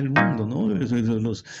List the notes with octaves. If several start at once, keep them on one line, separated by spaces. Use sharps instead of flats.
A#2 A#3 C#4 D#4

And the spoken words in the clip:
al mundo, no? Los,